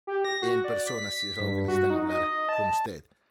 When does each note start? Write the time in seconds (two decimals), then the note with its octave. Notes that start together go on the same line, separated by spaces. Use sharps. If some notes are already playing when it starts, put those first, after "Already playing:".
0.07 G4
0.25 A#6
0.42 F#4
0.64 D5
0.87 B6
1.40 G2
1.68 F#4
1.90 D#4
2.09 D#5
2.49 A5